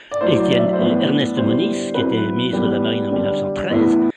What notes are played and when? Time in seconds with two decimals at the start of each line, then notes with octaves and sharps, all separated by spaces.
0.11 D5
0.21 F#3 A3 E4 C5
0.40 D5
0.59 E5
0.73 C5
0.78 A2 E3 B3 D4 D5
1.37 D3 G3 B3 E4 C5
1.95 F#3 C4 E4 B4
2.52 E3 G3 B3
3.11 D3 G3 D4
3.70 A2 E3 B3 E4